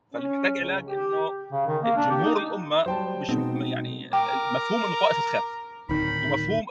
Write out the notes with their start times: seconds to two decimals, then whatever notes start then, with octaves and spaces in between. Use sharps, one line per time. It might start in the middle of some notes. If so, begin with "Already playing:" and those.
0.15 C#4
0.59 C#2
0.88 G4
1.52 C#3
1.67 D#3
1.83 A#3
1.96 D4
2.10 G4
2.24 D#4
2.86 F#3 G3 C5 G5 A5
3.29 B2 G#3 B3 C4 D#4
4.13 A#4 G5 D6
5.89 D1 D#3 D#4 B5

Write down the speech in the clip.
فاللي محتاج علاج إنه جمهور الأمة مش يعني مفهوم إنه طائفة تخاف ومفهوم